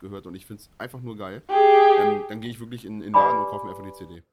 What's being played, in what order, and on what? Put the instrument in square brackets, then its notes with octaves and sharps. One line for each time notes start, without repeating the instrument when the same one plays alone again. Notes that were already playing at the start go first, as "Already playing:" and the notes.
[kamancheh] G4 G#4
[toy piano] G4 B4 D5 G#5 B5 D6